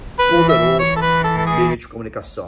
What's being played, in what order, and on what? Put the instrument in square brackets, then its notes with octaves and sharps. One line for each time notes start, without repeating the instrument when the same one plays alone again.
[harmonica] B4
[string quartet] E3
[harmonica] E5
[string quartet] E3 [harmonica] C#5
[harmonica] A4
B4
A4
A4
G#4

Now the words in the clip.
poderoso meio de comunicação.